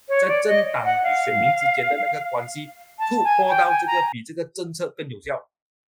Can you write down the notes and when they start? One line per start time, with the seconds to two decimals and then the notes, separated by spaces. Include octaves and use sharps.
0.09 C#5
0.28 D5
0.46 D#5
0.85 F#5
1.04 F5
2.99 A5
3.24 G#5
3.50 G5
3.68 G#5
3.87 A#5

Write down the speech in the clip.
在政党与选民之间的那个关系突破到这个比这个政策更有效，